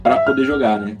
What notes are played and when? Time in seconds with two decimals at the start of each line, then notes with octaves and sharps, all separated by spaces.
0.05 F5
0.16 E5
0.27 F6